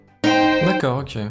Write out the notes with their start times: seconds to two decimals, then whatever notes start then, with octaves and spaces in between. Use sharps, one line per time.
0.24 D#4 C5 G5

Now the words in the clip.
D'accord, ok.